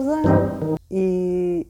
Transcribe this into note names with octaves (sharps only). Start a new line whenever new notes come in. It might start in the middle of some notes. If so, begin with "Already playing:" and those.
G2 E3 G3 C4 D#4
D#3